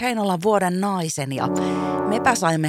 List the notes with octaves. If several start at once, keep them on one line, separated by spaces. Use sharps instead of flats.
F#2 D3 F#3 D4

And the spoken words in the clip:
Heinolan vuoden naisen ja mepä saimme